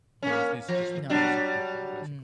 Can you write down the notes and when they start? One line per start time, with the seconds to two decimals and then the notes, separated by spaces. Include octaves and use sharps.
0.23 A#3 C#4
0.68 F3
1.09 F#3 G3 D4